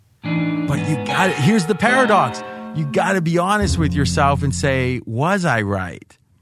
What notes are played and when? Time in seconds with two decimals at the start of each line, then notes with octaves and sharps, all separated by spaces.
0.24 A2 E3 D4 D#4
0.73 G#2 B3
1.09 A4 A#4 C5 C#5 F#5 G#5
1.87 A3 G4 C5 D#5 F#5
3.62 F1 F2 C#3 F3